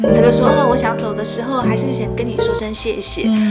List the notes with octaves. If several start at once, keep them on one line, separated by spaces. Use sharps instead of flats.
C#5
D#3 G3 A#3 D5
C#5
B2 F#3 A3
A#4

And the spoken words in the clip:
他就说哦，我想走的时候还是想跟你说声谢谢，